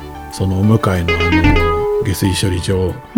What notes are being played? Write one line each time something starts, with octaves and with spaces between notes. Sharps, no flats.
G#4
G#4
D#4
D4
G#4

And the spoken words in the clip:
そのお向かいのあの下水処理場の